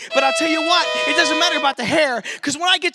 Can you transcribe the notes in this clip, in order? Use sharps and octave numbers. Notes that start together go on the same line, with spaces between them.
E5
B4 D#5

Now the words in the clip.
But I'll tell you what, it doesn't matter about the hair, because when I get